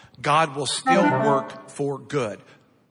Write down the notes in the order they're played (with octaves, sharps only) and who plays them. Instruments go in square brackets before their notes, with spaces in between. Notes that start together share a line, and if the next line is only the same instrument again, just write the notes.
[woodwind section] C4
G3
D4
C3
A3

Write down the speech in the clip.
God will still work for good.